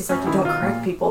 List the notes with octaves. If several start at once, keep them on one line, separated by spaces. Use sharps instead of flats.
F#2 C#4
D#3 E4
B1 F4
A#2